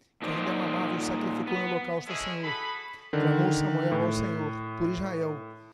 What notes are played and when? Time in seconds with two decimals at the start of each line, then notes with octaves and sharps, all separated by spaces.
0.22 A#2 D#4 C5 D5
1.47 B3
2.07 G#3 C#4 E4 G#4 A4 E5
2.43 F#4 G#4 A4 B5
3.13 D3 D#3
3.92 A2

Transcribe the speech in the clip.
que ainda mamava e o sacrificou em holocausto ao Senhor. Clamou Samuel ao Senhor por Israel,